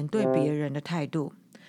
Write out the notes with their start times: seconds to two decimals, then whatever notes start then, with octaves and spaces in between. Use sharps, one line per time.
0.17 C3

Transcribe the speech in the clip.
对别人的态度。